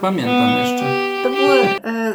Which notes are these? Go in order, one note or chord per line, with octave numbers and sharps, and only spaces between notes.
B3
G4
G4